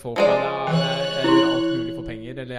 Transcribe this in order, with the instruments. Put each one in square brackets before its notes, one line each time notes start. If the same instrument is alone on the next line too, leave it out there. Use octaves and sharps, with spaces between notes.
[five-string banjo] F3 G#3 D5
[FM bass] E3 [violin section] C#5 F#6
[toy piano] E4 C6